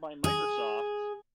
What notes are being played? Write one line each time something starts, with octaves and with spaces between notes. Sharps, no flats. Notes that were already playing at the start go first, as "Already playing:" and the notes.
G#4